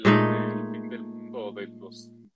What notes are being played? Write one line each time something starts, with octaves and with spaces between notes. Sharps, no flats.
A#2 G#3 A3 D#4